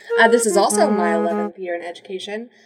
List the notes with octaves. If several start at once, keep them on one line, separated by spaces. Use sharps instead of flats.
A#4
F4
G#3
G#3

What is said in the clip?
Uh, this is also my 11th year in education.